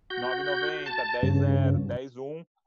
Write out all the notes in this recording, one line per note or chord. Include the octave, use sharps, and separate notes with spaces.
F#4 G6
A5
G2 C#3